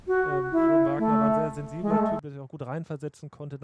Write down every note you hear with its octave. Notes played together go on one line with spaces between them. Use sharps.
F#4
E4
A3
G#3
A3